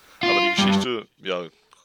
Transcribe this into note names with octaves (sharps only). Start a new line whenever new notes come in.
F4
G2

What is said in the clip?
aber die Geschichte, ja,